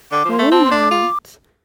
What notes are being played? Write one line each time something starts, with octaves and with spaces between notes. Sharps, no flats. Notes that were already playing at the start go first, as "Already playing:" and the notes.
D3 D6
F3
C6
A3
C4 A5
C6
D4
D6
F4